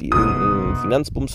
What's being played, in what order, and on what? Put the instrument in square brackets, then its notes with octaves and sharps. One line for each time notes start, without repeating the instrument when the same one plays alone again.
[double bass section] D2 C3 [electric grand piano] G#2 B3 [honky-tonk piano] D#6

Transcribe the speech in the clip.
die irgendeinen Finanzbums